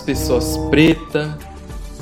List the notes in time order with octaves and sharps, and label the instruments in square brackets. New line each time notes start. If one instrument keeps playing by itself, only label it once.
[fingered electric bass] C2 G2 C3 [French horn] D#3